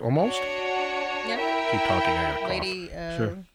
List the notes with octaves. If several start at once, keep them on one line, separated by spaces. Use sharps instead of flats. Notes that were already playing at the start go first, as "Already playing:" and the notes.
D4 F#4 C#5
E4 A#4 E5 G5